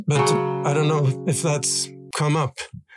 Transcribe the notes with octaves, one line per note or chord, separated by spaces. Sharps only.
C#3 F#3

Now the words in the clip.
But I don't know if that's come up